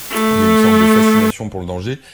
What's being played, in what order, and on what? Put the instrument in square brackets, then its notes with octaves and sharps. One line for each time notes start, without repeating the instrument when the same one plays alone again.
[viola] A3